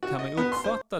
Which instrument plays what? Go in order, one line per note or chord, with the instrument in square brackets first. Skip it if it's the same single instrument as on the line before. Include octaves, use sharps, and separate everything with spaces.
[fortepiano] F#4
D#5
B3
C6
C5